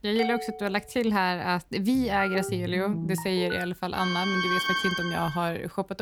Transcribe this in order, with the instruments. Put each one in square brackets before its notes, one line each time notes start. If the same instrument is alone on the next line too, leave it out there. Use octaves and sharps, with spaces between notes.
[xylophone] A4 F#5
[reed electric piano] D2
F6
G4
A2
G3
E3
A#5
A4
F#6
[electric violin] C#6 G6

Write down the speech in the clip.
Jag gillar också att du har lagt till här att vi äger Aselio. Det säger i alla fall Anna, men du vet faktiskt inte om jag har shoppat